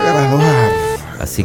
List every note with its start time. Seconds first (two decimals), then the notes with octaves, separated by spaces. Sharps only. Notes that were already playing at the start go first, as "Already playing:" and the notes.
Already playing: G#4
0.40 A4